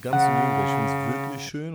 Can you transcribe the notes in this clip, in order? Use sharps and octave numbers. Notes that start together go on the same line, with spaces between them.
C#3 F#5